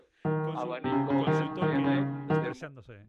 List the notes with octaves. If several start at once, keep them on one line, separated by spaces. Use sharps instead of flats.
D#3
C3
C#3
C#3
D#3
D#3
C#3
C#3
C#3
D#3